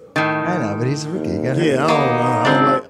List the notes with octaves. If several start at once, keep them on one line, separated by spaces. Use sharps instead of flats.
A2 D#3
D#2
A#3 B3 D#4
G#1 C4 D4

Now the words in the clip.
I know, but he's a rookie. You got Yeah, I don't. I don't like.